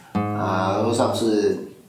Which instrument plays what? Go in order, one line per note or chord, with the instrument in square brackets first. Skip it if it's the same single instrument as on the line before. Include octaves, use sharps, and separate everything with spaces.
[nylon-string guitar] G#2